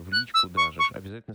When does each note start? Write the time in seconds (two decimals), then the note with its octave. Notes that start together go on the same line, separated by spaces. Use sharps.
0.12 F#6
0.34 E6
0.57 C#6
0.79 C#6